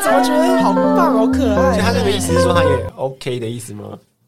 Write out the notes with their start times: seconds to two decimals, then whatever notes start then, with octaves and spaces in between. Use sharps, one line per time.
0.06 E5
0.11 C4 F#5
0.36 C4
0.48 E5
0.60 F#3
0.77 C5
0.84 C4 D5
1.08 C4
1.32 E2
1.56 F#3 C5
1.80 F#2
2.05 C4
2.29 F#2 B4
2.36 C5
2.44 B4
2.53 F#2 C5
2.65 B4